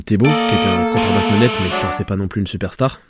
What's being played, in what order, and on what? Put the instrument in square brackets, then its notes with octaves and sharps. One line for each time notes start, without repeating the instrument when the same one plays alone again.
[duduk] A#3 [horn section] A4 [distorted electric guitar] D5 D#5
[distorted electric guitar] G#3 A3
[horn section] F#3 D4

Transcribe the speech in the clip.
Tebow, qui était un quarterback honnête, mais enfin c'est pas non plus une superstar.